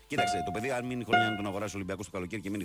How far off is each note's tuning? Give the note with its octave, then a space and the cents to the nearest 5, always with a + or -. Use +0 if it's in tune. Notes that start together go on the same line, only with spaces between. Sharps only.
F5 +30
F5 +40